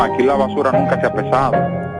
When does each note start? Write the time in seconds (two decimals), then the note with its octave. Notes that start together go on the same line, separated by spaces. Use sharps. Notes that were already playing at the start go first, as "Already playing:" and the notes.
Already playing: G3 G5 A#5
0.33 G#2
0.72 F1 D#5 G5
1.13 C#3
1.53 F1 C#5 F5